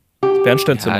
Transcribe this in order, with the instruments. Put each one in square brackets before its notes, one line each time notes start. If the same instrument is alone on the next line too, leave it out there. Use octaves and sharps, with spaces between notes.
[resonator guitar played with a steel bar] G4